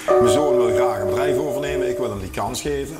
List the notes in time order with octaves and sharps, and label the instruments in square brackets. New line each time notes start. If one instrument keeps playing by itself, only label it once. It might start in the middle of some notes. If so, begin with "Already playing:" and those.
[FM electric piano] F#4 D5 D#5